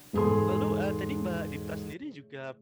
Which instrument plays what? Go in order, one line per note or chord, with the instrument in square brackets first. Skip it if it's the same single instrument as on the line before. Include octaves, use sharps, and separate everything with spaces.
[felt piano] E1 G#2 G#4 A4 C6